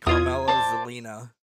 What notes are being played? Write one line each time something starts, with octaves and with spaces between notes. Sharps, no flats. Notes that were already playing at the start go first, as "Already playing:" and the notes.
E2 F4 D#6 G#6
C5 D5 A5